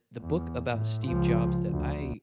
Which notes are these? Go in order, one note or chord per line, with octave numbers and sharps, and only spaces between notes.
E2
A2
C#2 F3
D2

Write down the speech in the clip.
the book about Steve Jobs that I